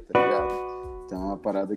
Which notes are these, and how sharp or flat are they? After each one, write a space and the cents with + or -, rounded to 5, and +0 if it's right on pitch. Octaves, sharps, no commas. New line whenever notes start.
F#4 +0 B4 +10 D5 +30